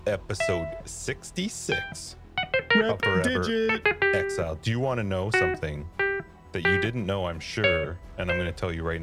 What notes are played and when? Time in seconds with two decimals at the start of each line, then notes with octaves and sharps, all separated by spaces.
0.40 E5
1.72 G5
2.38 F#5
2.54 C5
2.70 A#4
3.03 A#4
3.69 A4
3.86 G#4
4.02 G4
5.34 F#4
5.99 G4
6.65 G4
7.64 C#5
8.29 C5